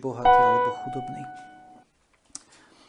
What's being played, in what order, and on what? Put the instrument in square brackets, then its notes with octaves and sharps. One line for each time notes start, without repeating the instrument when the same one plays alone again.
[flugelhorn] B4 [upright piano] F#5